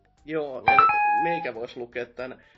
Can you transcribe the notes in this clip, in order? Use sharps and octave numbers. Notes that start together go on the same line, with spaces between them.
G5
E6
G#5